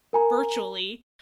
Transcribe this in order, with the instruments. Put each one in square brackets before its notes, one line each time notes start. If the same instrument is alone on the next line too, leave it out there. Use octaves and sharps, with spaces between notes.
[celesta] A#4 G#5 A#5